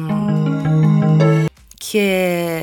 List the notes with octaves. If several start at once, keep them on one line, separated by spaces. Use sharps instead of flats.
G#3
D#3
C#4
D#3
G#3
D#3
E4 A4 C#5